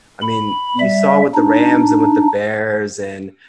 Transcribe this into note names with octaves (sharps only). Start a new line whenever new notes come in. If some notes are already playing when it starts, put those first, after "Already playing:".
B5
G3 E5
D4 D#4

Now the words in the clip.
I mean, you saw with the Rams and with the Bears and